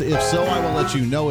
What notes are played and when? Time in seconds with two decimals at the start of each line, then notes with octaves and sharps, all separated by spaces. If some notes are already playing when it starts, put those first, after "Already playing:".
0.12 G#4 C5 E5 G5 G#5
0.46 C2
0.77 F#4 E6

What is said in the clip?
If so, I will let you know.